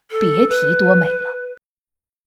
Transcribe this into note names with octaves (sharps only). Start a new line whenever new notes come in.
A4
B4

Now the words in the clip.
别提多美了。